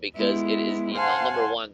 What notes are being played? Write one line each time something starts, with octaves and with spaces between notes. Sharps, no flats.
G#3 B3 E4
C5 F5 F#5 G#5 A5 C6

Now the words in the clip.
because it is you know number one